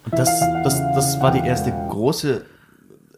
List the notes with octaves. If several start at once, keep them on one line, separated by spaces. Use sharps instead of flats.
E3 E5
F5
E2 F5
F#5
C#3
C#3
F#5
E2 G5
E1